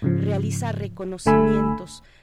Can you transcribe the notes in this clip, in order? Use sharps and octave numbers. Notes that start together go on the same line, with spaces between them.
G#2 C#3 F3
G1 D3 A3 G#5 B5 E6